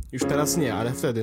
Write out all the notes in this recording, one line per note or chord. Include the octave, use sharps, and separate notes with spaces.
F2 C#3 F3 G#3 C#4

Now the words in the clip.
już teraz nie, ale wtedy